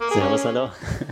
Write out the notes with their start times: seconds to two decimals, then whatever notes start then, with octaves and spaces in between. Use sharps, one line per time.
0.01 A#3
0.11 G#4
0.21 C#4